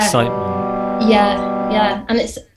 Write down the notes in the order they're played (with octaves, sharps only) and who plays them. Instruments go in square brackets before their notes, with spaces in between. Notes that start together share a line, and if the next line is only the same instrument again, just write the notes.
[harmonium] B2 G3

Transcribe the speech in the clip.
the excitement. Yeah yeah and it's